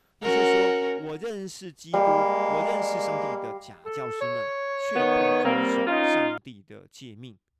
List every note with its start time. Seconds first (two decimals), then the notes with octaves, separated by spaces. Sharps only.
0.22 C#4 F#4 A#4
1.94 G3 G#3 A#3 F5
3.86 A4
4.21 C#5
4.96 D#3 B3
5.44 G3 A#3 C4
5.87 C#4 D#4 F4